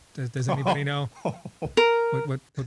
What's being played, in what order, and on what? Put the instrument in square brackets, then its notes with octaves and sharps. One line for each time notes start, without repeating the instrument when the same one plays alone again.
[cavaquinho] A#4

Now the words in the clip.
Does, does anybody know? What, what what